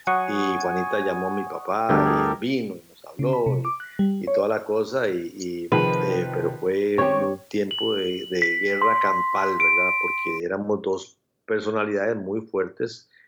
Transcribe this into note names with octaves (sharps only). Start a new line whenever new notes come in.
F#3 F#5 G#5 C#6 D#6
G1 D2 G2 G4 A4 A#4
G#4
C#3
B5
C3
D6
F#6
G3
C#5
C3 D#3 F3 G#4 B4 F5
D#3 C4 C#4 G4 C#5 C#6
F#7
B6
C6
D7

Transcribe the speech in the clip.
y Juanita llamó a mi papá y él vino y nos habló y, y toda la cosa, y, eh, pero fue un tiempo de, de, guerra campal, ¿verdad? Porque éramos dos personalidades muy fuertes